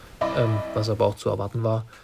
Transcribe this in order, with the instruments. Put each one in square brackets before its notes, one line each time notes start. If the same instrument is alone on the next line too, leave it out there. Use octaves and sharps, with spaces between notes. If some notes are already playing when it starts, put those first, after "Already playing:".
[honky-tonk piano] C2 E4 D5 D#5 B5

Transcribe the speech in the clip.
ähm, was aber auch zu erwarten war.